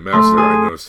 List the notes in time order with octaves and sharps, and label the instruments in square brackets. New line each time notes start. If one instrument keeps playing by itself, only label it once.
[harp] A3 [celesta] C6
[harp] G#4